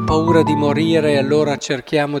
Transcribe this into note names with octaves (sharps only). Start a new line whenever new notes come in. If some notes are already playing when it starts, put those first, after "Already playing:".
Already playing: A2 F#3 A3 D6
C#6
A2 F#3 A3 B5
A5
B2 A3
B2 A3